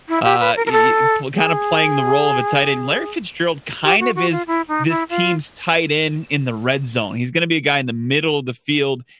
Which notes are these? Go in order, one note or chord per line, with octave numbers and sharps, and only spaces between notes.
E4
G4
B4
A#4
A#4
A4
G#4
G4
F#4
F#4
F4
E4
D#4
E4
F4